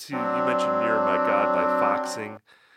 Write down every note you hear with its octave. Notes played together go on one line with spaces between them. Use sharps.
F#3 C4 D4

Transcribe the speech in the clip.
to, you mentioned "Near My God" by Foxing,